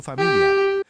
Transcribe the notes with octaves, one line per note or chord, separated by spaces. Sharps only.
G4